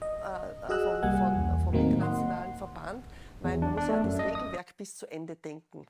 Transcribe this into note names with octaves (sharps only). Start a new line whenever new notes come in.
D#5
F#4 G#4 D#5 E6 F#6
C2 G3 A#3 F#5 G#5
E2
A2 D#3 F#3 A#3 C4 D#4
D#5 F#5 C6
E2
D4
D4
A3
F#2
D#5
D#6